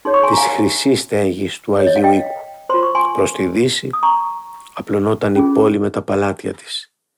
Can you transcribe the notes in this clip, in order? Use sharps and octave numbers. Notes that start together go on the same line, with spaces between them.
D#4 G#4 C#5 C6
C#6
G#5 C6
A#5
F5 G#5
C#5
D#5
F5
D#5 G5
F4 C5 C6
C#6
G#5 C6
D#6
A#5 C#6
C#4 F4 G#4